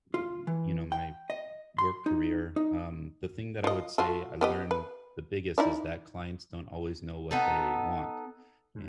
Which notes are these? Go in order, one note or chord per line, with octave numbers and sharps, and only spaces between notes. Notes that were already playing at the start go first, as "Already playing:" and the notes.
F4
E3
G5
D#5
C6
D#4
D#4
F4 D#5
F4 F#4 A4
B3 G4 D#5
B4
D#4 E4 D5
B3 D#4 A4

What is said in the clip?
you know, my work career. Um, the thing that I would say I learned the biggest is that clients don't always know what they want. Mm-hmm.